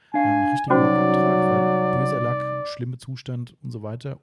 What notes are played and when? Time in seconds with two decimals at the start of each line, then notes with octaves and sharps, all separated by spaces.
0.14 D4 F5 G#5
0.70 C2 F#3 C#4 D#4 F#4 C5 D5